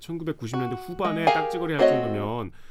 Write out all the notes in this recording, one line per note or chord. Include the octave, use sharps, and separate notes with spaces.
F#4
G#3
G4 G#4 A#4 F5 G#5
A3 C4 F#4 C#5 D#5